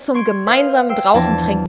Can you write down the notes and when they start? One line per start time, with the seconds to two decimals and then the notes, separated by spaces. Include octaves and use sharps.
0.14 C6 C#6 G#6 D7
0.47 B4 C5 D#5 F5
0.89 G5 E6 C7
1.14 E2 F3 D4 A5 G#6 A#6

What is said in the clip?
zum gemeinsamen Draußentrinken